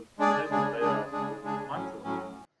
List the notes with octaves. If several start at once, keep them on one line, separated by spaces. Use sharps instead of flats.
G#3 D4 G#4 D5
C#3 G#3 D4 G#4
C#3 G#3 D4 G#4
C#3 G#3 D4 G#4
C#3 G#3 D4 G#4
A2 F#3 C#4
A2 F#3 C#4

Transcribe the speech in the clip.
nezinu, tajās uh, mačos.